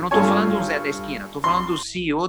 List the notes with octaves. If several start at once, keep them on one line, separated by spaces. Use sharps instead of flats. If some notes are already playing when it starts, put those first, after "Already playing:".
G2 F4 A4 C#5 G#5
C6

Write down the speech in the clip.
não estou falando do Zé da esquina, estou falando do CEO